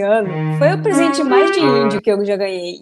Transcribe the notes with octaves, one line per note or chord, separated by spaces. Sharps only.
D#3
C#4
G4
C#3